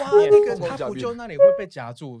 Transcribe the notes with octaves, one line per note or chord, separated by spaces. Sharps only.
G#4
G#4
C#5